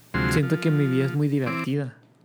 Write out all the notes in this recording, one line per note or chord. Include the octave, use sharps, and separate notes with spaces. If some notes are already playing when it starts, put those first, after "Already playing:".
D2 C3 F3 F#3 G#3 C6
F3
E3 C4 D6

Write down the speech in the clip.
siento que mi vida es muy divertida.